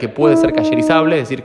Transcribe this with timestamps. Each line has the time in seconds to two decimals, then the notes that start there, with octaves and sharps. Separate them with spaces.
0.21 E4
0.51 D#4